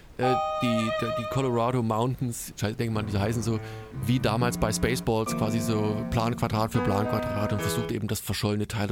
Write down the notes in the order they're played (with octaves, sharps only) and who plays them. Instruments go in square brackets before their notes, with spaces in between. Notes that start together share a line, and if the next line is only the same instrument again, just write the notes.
[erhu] D#5 [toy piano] G5 G#5
[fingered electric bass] E1
A2
C2
F3 D4
[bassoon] C3 [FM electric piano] D#3 F3 A#3 [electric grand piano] D6
[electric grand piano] B3 G#5 [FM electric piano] B4
[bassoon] D#4
[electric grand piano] E3 [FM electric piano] G#4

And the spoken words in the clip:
äh, die, die, Colorado Mountains, ich denke mal, die heißen so, wie damals bei Spaceballs, quasi so Planquadrat für Planquadrat und versucht eben das verschollene Teil